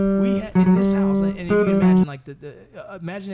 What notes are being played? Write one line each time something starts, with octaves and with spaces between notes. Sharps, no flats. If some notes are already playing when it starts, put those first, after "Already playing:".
Already playing: G3
F#3
F#3
G3
G#3
G3
F#3